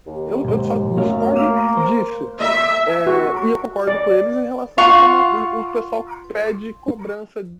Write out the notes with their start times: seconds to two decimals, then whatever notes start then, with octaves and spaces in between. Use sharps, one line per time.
0.07 D#2
0.45 B1 G#2 C5
0.97 F#2 A3 F5
1.34 A#3
1.77 C5
2.42 E5
3.07 F#4
3.87 D5
4.78 F4 F5 F#5 C#6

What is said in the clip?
Eu, eu só discordo disso. É, e eu concordo com eles em relação a como o, pessoal pede cobrança.